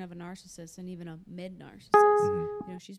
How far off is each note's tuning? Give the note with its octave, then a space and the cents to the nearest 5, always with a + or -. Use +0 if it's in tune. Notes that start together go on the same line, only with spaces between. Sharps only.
G#4 +0